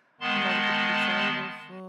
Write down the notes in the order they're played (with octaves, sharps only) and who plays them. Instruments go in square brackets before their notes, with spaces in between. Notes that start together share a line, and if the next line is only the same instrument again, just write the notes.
[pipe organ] D#3 G#3 B3 A5 C6